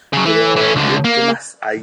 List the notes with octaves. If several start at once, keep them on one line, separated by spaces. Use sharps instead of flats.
C#3 F#3
E3
E3 C#4
C#2 D3
A#3